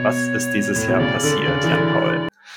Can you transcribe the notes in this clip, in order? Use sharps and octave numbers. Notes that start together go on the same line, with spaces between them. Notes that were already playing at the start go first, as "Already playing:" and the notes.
Already playing: B2 C#5
A2
B2
C#3 D5
D3
C#3
E3
D3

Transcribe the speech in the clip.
Was ist dieses Jahr passiert, Jan Paul?